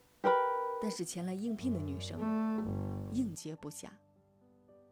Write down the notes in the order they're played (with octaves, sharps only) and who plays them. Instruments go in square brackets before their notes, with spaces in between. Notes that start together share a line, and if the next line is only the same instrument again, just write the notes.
[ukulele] G4 A#4 B4 B5
[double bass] F#2
A3
G1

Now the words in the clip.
但是前来应聘的女生应接不暇，